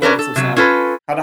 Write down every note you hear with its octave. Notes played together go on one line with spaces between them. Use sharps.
C#4 D4 A#4 B4
A4
C3 F#3
C#4 F4 A4 B4